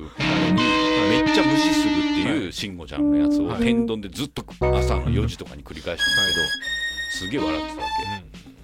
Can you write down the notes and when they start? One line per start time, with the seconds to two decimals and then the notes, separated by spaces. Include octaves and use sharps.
0.20 C#3 F3 D#4
0.58 B4 C6
1.27 D4
2.98 D4
3.56 A#3
4.61 C2 F#4 B4 D#5 A#5 C#7
5.06 D2 A#2
6.00 G#6
6.64 A#6
7.37 D#4
7.80 A5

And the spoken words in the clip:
のに、はい。めっちゃ無視するってはい。いう慎吾ちゃんのやつをはい。天丼でずっと朝の4時とかに繰り返してんだけど、は すげえ笑ってたわけ、うん。